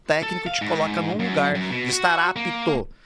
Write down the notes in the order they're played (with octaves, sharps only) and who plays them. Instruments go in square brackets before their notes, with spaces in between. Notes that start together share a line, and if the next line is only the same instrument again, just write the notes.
[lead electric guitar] A4
F5
G#2
F#2
F#2
B2
F#4
A#3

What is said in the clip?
técnico te coloca num lugar de estar apto